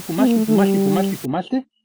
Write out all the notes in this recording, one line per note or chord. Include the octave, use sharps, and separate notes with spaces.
C4
A#3
A3
A3
G3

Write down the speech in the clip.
fumaste y fumaste y fumaste y fumaste,